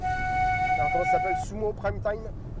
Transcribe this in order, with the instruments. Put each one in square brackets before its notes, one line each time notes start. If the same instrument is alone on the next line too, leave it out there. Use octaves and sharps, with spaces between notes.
[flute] F#5